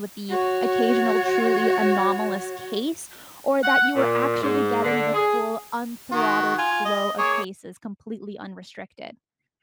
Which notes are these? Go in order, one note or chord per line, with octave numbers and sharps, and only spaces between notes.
F#4 C#5
F#5
A#2
G#2
D3
G#4
D#3 F#4
F4 G#5
D#5
A#3 G#4 C#5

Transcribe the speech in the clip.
with the occasional truly anomalous case, or that you were actually getting the full unthrottled flow of cases completely unrestricted?